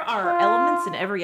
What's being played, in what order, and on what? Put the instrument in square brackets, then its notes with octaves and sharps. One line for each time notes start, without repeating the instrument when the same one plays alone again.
[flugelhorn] F4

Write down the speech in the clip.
are elements in every